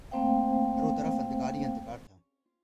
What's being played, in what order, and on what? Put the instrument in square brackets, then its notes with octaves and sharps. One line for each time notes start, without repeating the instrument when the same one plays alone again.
[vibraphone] A3 A#3 C4 C5 F5 G5